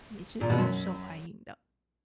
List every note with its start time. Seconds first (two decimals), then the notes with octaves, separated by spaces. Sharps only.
0.41 A#2
0.50 B2
0.58 F#2